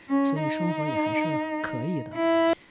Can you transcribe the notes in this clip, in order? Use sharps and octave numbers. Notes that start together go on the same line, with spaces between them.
C#4
D#4
E4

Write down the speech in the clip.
所以生活也还是可以的。